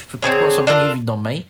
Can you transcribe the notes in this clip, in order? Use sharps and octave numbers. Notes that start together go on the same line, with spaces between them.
D3 C4 G#4 C#5
D4 F4 A4 A#4